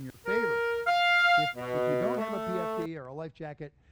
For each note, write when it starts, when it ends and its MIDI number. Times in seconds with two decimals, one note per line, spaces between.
0.26 0.79 70
0.87 1.46 77
1.56 2.16 47
2.17 2.83 57